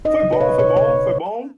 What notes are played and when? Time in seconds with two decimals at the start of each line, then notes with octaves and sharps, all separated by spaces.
0.05 D#4 D#5
0.23 C#3
0.33 B4
0.41 B2 C#5
0.59 B2 C#5
0.76 C#3 C#5
0.95 C#3